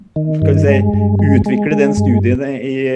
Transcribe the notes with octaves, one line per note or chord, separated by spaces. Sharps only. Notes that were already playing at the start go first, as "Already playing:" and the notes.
D#3
G2
G#3
G2
G#3
G#3
G#3
G2